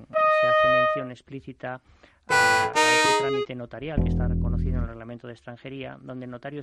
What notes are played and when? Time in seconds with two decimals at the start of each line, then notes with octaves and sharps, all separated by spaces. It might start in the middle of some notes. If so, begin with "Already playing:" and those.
0.14 D#5
2.31 A4 B4 G5
2.76 D#4 A#4
3.05 G#4
3.97 E1